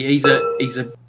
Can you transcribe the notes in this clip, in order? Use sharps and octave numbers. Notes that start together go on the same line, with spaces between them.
A#4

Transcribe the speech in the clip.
He's a he's a